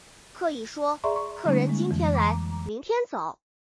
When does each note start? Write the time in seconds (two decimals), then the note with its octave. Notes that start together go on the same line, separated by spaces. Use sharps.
1.04 G#4 D5 E5 A#5 C6 C#6
1.16 C#6
1.45 D3 G3 A3 A#3 C#4 D#4
1.69 G#3
1.91 F2 E3
2.15 A#5 D6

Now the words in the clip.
克乙说：“客人今天来。”明天走，